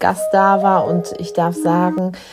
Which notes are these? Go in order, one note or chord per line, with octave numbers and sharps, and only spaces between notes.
D#5
D#5
F#5
D#5
G#4
D#4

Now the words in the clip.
Gast da war und ich darf sagen,